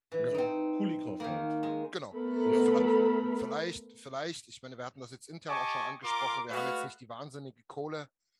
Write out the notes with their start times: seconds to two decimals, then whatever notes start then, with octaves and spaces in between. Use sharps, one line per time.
0.12 E3
0.34 C4 D#4
1.20 D#3 A#3
1.63 G#3
2.13 A3 B3 A4 A#4 B5
5.48 G4 D#5 G#5 A5 C#6 D6
6.03 F4 A#4 A#5 C6 D6
6.49 G#3 A3 F#4 B4 F5